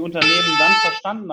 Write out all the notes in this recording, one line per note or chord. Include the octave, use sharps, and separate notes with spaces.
A4